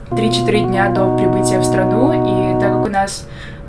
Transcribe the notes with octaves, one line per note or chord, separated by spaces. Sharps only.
B2 F4
F4
F#4
F4
D#4 F#4